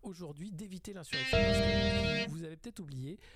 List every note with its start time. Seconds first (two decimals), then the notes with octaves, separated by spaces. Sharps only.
1.14 C4
1.33 D#1 F2 G#2 G3 A#3 A#4 E5